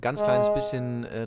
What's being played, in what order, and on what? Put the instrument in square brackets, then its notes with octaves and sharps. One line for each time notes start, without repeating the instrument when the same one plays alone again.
[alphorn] G#3